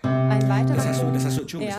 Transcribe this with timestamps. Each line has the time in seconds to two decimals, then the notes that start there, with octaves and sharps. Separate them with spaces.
0.04 C3
0.77 C3